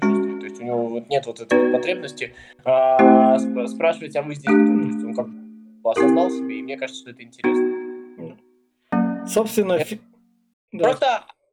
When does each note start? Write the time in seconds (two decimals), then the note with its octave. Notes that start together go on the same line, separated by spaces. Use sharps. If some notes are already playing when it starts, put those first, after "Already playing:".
0.02 G#3 C#4 F#4
1.51 B3 D#4 F#4 B4 D5
2.99 A3 C4 E4 G4 C5
4.47 A3 D4 G4
5.96 C4 E4 G4 A#4
7.44 B3 D#4 F#4
8.92 F#3 A#3 C#4